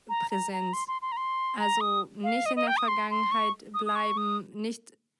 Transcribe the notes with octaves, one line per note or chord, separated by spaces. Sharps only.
A#5
A#5
A#5
C6
C6
C6
A#5
C6
A#5
D#6
F5
D#5
D#5
G5
D#6
C6
C6
C#6
D#6
D#6
C#6
D#6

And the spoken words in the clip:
Präsenz. Also nicht in der Vergangenheit bleiben, nicht